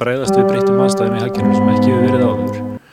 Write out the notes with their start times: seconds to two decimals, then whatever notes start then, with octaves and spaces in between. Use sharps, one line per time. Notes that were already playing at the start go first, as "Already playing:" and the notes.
0.24 G3
1.33 G#2 B3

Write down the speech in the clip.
breyðast við breyttum aðstæðum í hagkjörnum sem ekki hefur verið áður